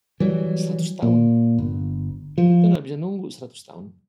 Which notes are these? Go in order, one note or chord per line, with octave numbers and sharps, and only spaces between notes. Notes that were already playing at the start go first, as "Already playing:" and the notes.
E3 F#3 G3
A#2
G1
F3